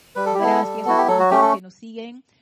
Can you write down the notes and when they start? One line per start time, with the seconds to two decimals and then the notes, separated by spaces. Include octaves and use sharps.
0.16 G3 B4
0.26 A4
0.34 G4
0.39 B3 E4 A4
0.62 G3
0.85 B3 E4 F#4
0.97 G4
1.08 F#3 A4
1.19 F#4
1.31 A3 C#4 G4
1.42 A4